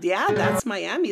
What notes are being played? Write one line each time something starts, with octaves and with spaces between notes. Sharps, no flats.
G#3
G3
F#3 G#3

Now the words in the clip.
yeah, that's Miami.